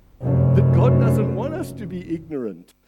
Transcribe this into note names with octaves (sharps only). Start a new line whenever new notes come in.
F1 F#2